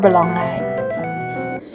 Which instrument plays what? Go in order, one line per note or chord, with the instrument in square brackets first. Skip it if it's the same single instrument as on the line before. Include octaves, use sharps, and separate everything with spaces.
[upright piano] A2 [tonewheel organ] E5
[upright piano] F#3 A3 [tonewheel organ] F#5
[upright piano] C3 [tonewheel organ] E5
[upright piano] G3 B3
[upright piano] A2 [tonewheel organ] C5
[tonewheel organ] E5
[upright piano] E3 B3
[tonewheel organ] F#5
[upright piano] B2
F#3 C4